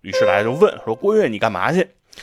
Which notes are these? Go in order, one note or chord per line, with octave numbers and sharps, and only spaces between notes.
C5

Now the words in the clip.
于是大家就问说：“郭跃，你干嘛去？”